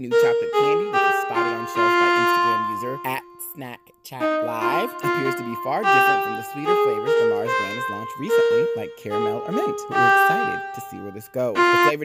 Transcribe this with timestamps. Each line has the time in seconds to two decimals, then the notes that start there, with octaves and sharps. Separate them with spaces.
0.12 A#4
0.53 G#4
0.94 G4
1.35 F4
1.76 F4
4.21 D#4
4.61 F4
5.03 F4
5.84 G4
6.66 G#4
7.07 A#4
7.47 C5
8.29 A#4
9.11 G#4
9.52 G#4
9.93 G4
11.56 F4